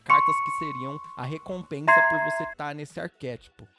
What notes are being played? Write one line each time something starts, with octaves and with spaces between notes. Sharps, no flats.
C6 C#6 C#7
E5 A#5 C6 G#6 C7